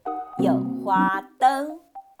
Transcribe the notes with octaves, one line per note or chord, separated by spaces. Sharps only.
F#5 D#6
C3 G3 A#3 C4 F#4
F#3 B3 C#4 D#4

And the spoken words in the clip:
有花灯，